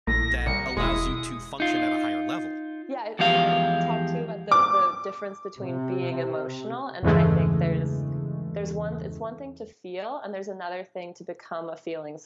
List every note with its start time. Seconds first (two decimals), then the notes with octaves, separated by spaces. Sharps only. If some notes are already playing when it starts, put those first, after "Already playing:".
0.07 A#1 A2 A#6
0.46 C2 C#7
0.77 E1 G#3 E4 D#6
1.60 D#4 F4
3.19 E2 F3 G#3 G4 F5
4.51 D6
5.57 C3
7.03 E2 G2 C#3 E3 G#3 A3